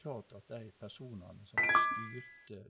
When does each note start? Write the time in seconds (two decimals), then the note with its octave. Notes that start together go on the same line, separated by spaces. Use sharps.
1.58 B6
1.63 D7
1.69 G#6
1.75 D6